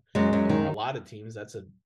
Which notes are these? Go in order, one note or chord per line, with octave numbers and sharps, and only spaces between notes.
F#2 G#3
F#2
D#3